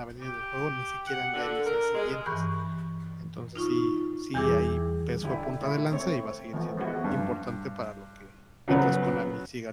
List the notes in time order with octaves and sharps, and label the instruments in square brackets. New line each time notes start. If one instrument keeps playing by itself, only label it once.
[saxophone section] G4
F#5
D3
A#4
G#3
[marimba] G2 E3 C#6 F#6
D#4 F4 C#6
E2 E3 G3 E4 G#4 D6
[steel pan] D3 D4 E4 G4
A3 E4
A3 C4 C#5
E3 F3 A3 B3
G#3 B3 E4 F#4
[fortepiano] G2
C#3 F#3 B3 B4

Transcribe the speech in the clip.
a venir en el juego ni siquiera en DLC siguientes. Entonces sí, sí ahí PES fue punta de lanza y va a seguir siendo importante para lo que mientras Konami siga